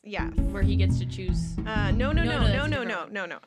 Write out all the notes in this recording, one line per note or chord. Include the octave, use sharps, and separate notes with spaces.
E4
C#4
F2
B2
E3
F4
F#1
G#3
A#1
A1
G#1